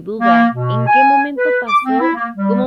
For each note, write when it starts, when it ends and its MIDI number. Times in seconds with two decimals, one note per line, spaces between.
0.19 0.46 58
0.52 0.85 47
0.86 1.20 80
1.37 1.58 71
1.67 1.78 86
1.84 1.98 60
2.00 2.13 64
2.13 2.27 58
2.36 2.61 55